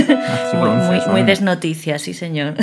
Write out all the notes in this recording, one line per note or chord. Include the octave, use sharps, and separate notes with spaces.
B3 B4 E5